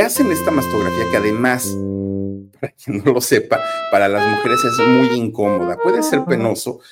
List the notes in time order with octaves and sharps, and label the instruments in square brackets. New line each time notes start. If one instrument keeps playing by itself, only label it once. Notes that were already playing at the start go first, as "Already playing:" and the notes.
[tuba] F2 [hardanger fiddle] C5
[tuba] G2
[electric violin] E5
G#4 G#5
E6
A#4
[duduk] C5
F4
A#4
D#4
C4
F3
G3